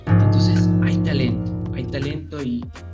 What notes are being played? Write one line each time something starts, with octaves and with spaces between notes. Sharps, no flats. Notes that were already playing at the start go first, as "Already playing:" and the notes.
A#1 G#2 F3